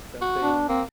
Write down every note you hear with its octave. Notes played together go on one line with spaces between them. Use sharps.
F#4
D4
A#3 C4